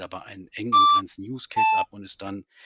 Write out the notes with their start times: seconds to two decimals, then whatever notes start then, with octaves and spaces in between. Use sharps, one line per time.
0.73 D6
1.56 A5